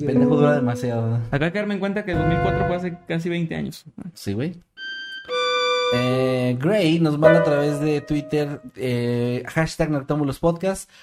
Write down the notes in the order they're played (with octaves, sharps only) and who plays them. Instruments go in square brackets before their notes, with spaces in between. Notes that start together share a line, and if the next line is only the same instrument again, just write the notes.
[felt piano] B3
[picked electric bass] G1 C2 [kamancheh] F4 [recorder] B4
[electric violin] G6
[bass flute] B4 [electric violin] D6
[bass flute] G4
[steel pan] B4 D5 [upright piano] D#5